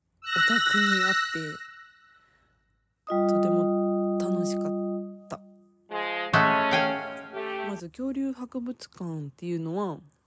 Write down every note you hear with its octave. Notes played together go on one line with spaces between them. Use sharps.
E6 F#6 A#6
G3 F4 D#5 D#6
F3 G#3
G#3 A3 C#4 F#4
F5 G5 G#5
A3 G4